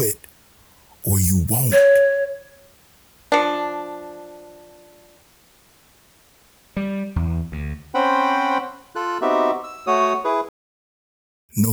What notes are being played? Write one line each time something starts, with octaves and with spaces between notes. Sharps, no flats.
C#5
F3 D4
G3
E2
D2
C4 C#4 C5 F#5 G5 B5
F4 A4 F#6
B3 C4 D#4 F#4 G4 E5
E6
A3 F#4 C#5 D#6
E4 G#4 B4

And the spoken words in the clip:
it or you won't. No